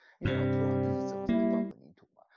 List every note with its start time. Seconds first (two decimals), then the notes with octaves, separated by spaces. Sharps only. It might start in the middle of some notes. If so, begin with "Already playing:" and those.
0.25 G2 C3 G3 C4
1.29 G3 A#3 E4